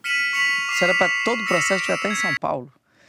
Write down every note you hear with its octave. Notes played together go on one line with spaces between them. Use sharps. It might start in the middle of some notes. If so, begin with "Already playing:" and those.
F6 B6 C#7 D#7 E7 F#7
C#6 B6 C#7 F7 F#7
D6 C7 F7
E6 A#6 C7 C#7 E7 F7
D7 E7
G#6 B6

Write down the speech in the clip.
Isso era para todo o processo devia estar tá em São Paulo.